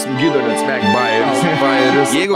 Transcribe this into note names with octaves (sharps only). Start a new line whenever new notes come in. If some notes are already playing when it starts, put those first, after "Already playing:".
Already playing: A3 D4 G4
B5
A5
A5
C#4 E4 G4
G5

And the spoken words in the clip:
gydo net smegenų. Bairius, bairius, Jeigu-